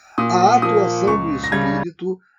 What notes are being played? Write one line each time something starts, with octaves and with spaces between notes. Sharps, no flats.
A#2 D#6
F3 A#3 D#6
C#2 C#6
A#6
C#3 G3 G#6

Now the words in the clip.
a atuação do espírito